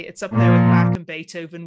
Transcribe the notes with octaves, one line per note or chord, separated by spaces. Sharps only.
A#2 F3 A#3